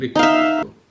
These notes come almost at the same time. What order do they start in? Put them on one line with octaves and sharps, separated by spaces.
D#4 F5 E5